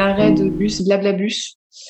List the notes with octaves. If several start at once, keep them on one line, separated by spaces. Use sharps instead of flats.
D#3 G3 B3 D#4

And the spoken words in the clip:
arrêt de bus, Blablabus.